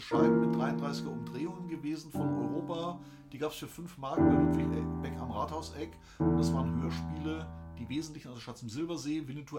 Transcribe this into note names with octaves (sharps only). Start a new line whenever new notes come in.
E3 A#3 C#4 F4 A#4
C#3 G3 D4
E2 E3 A3 D4 G4
E2 E3 A3